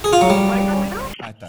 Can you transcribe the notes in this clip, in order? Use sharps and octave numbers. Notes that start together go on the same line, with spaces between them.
G#4
F4
F#3
G3